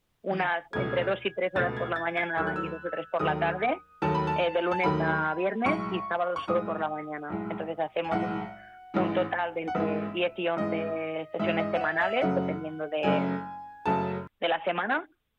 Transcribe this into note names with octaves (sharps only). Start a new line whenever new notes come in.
C#2 B2 A3 G#6
C#2 B2 A3 A6
G#6
A6
G#6
D#2 D#3 F#3 A3 E6
F#6
E6
D#2 D#3 F#3 A3 D#6
D#2 D#3 F#3 A3 A5
B5
A5
A5
D#2 D#3 F#3 A3 B5
B1 A2 G#3 C#6
C#6
B1 A2 G#3 D#6
B1 A2 G#3
G#5
B1 A2 G#3 F#5
A1 G#2 E3 G#3
F#5
A1 G#2 E3 G#3 E5
A1 G#2 E3 G#3 D#5
A1 G#2 E3 G#3 E5
D#5
F#5
E5
E5
F#1 F#2 C#3 F#3 A3 F#5
F#1 F#2 C#3 F#3 A3 G#5
F#1 F#2 C#3 F#3 A3 A5